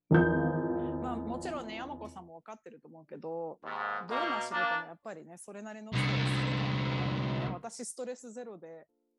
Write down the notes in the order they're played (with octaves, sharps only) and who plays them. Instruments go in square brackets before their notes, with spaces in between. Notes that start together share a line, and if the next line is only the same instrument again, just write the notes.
[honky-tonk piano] G#1 E2 F3 G6
[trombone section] D#2 G#2
B2 A#3
A#3 D4
[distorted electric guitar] C2 D3